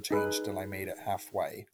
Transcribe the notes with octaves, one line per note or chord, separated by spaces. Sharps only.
D#4 G#4 B4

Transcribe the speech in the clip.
changed and I made it halfway.